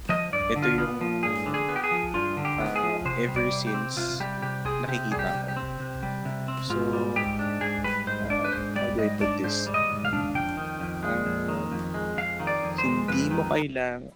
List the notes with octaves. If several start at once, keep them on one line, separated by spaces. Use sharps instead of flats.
F3 D#5
G2 D5
D3
F4
B3
F3
G2 G#4
D3
G#4
B3
G4
G#4
F3
G2 F4
D3
G4
B3
G#4
F3
C3 C5
G3
D5
C3
G4
C4
C3 F4
G3 G4
C3 G4
C4 G#4
C3 G4
G3 G#4
G4
C3
G4
C4
C3
G3
C3
C4
G#2 F4
G3
G#2 G4
D4
G#2 G#4
G3 B4
G#2 C5
D4 D5
B4
G#2 C5
G3 D5
G#2 D#5
D4 D5
G#2 C5
G3
D#5
G#2
F5
D4
F2 G5
D#3
F2
G#3
F2
D#3
F2
G#3
F2 F5
D#3
D5
F2
C5
G#3
F2 B4
D#3